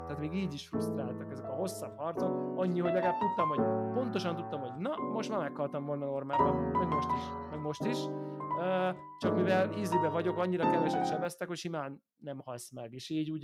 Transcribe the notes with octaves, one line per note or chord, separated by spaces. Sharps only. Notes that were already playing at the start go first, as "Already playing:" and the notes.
Already playing: E2 E3
G#2 E3 A3
E5
C#3 F#3 B3 D4
E5
A5
A#5
C6
A2 F#3 A3 C#4
C#3 F#3 B3 D4 C6
A#5
E2 C#3 F#3 A#3 B5
B5
C6
B5
D3 G3 C4 D#4
C6
B5
G#2 E3 A3 D4
A#5
C#3 F3 G#3 C4 D#4 A5
G5
F#5
G5
F#5